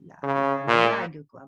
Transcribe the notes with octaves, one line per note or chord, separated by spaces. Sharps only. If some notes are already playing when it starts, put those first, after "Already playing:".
C#3
A#2